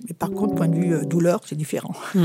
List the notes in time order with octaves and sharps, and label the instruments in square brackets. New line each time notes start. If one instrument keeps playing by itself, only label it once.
[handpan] G3
F#4
C#4
E3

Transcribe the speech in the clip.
Mais par contre, point de vue euh, douleur, c'est différent.